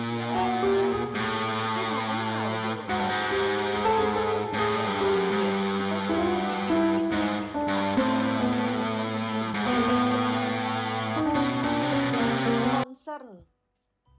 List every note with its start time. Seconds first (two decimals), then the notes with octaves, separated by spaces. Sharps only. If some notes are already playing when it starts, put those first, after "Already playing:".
Already playing: A#2
0.35 F#4
0.63 G4
0.92 G#4
1.15 G#2
1.19 A2
2.89 G#2 F#4
2.99 G2
3.09 G#2
3.31 G4
3.74 G#4
3.85 A4
3.97 G#4
4.16 A4
4.53 G#2
4.58 A2 G#4
4.86 G2
5.00 G4
5.14 F#2
5.31 G#2
5.43 G2
6.09 E4
6.18 F4
6.27 F#4
6.70 E4
7.11 G#2 D#4
7.54 D4
7.68 G2
7.97 A2 C4
8.39 B3
9.54 G#2
9.66 A2 B3
9.76 A#3
9.88 B3
11.16 D#4
11.26 D4
11.35 B2 C#4
11.63 A#2 D4
11.82 C3
11.91 B2 C#4
12.13 B2
12.19 C3 A#3
12.46 A#3
12.62 B3